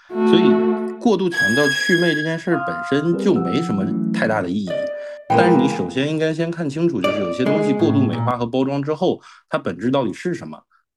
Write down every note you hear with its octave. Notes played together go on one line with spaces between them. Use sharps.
A3 F#4
G#6
F5 C6 D#6 F6
G3 C4 G4 G#4 A#4 B4
F3 F#5 E6
E3 F#3 A3 C#4 E4
D5 D#5
E3 G#3 A#3 G5
D5
G#3
A2
A#2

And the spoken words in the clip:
所以过度强调祛魅这件事儿本身就没什么太大的意义。但是你首先应该先看清楚，就是有些东西过度美化和包装之后，它本质到底是什么，